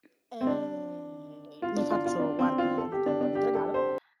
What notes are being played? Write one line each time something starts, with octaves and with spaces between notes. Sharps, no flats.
C4
D4
F4
D4
F4
F4
D4
C4
F4
A4
G4
D4
D4
G4
A4
C5